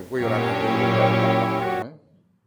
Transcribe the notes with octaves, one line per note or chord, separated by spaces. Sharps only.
A#2 F#3 A#3 C#4 G4 C#5
B3
D4
E4
E4
F#4